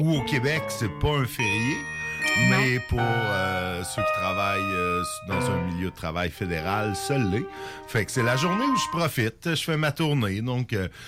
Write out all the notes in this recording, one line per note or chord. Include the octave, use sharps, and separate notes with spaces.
A#3 A4
C#2 G#2 C#5
D3
D#2 A#4 A#5 D#7
D#4 F#4 A#6 D7 G7
C3 F#5 G5
D#5 D#6
C3 B3 D7
G4
D#4
D#4 C6